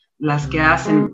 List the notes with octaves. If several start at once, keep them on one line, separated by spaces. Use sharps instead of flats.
C2 C3
G#3 G#4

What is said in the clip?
las que hacen